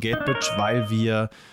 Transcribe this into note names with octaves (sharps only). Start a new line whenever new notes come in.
D#4
D4
C#5
A#4
D#5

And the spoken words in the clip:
Gate Bridge, weil wir